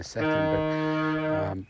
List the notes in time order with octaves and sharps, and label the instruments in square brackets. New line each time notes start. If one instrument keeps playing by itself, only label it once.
[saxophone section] D#3